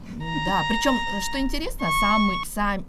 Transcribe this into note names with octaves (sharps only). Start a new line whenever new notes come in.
A#5
C#6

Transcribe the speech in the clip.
Да, причем, что интересно, самы, сам,